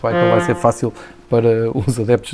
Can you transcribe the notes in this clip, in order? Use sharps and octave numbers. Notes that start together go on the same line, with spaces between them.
F3